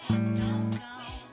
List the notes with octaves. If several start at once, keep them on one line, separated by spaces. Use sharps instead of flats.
A2 G3